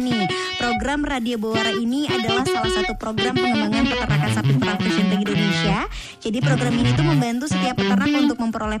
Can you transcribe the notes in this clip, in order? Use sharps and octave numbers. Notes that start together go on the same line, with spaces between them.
F#4
F#4
G4
F#4
G4
F#4
F#4
G4
F#4
D4
C#4
C#4
B3
D3
A2
C#3
F#3
F#3
E3
F#3
E3
D3
C#3
C#3
B2
D3
F#3
G3
D4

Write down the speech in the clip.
nih, program Radio Bawara ini adalah salah satu program pengembangan peternakan sapi perah Frisian Flag Indonesia. Jadi program ini tuh membantu setiap peternak untuk memperoleh